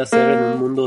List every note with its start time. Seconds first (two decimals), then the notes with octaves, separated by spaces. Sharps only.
0.12 A#3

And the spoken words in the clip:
hacer en un mundo